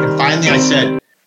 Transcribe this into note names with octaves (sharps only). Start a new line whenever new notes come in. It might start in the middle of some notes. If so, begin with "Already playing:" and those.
Already playing: C3 D#3 G3 C4 F6
C3 D#3 G3 C4 D7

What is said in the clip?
And finally, I said,